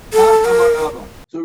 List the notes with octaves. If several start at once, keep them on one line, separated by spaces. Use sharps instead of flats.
A4
A#4